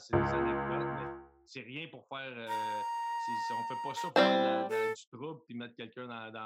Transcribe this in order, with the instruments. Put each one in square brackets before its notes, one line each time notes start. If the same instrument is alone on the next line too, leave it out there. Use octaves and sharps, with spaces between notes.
[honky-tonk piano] C#2
[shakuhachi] A#5
A#5
[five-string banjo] G3 C4 C5 [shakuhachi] E4
[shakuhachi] A4